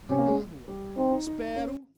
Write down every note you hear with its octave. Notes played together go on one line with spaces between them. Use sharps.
C3 C#4
A#3
G#3
G3
C4 D#4
D#4
D#4
C#4